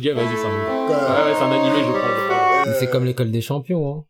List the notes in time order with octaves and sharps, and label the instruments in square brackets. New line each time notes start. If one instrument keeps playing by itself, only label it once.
[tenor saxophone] A3 [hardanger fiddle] E4 A4
[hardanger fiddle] C4
[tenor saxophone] D#4 [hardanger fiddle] C5 C#5
[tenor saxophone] G3
F#4